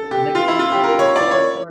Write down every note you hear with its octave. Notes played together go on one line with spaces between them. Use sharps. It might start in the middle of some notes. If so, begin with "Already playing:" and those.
Already playing: A4
G4
F4
E4
F4
G4
A#4
C#5
D5
C#5